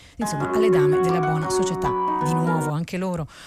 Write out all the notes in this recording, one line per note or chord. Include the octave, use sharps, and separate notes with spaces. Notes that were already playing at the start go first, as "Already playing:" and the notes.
G#3
F#2
C#5
F#5
D6
F#5
F#3
B5
D#4
B3
A#4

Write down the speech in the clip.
insomma alle dame della buona società di nuovo anche loro